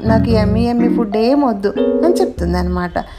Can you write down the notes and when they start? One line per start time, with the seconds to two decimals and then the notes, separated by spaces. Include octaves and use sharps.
0.05 E2 B2 F#3 G#3 C#4
0.27 C2 F#2 A#2 F#3
0.79 F#3 A3 C4 D4 D#4 F4
1.12 F5
1.76 B3 C4 G#4 A#4 B4 C#5
2.38 D2